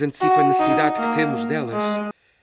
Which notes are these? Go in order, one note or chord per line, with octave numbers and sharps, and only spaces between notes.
F#4
D#4
A#3
G#3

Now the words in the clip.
antecipa a necessidade que temos delas.